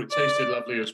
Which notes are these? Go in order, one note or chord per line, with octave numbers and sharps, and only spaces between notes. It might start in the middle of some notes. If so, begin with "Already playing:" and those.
D5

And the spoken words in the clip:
it tasted lovely as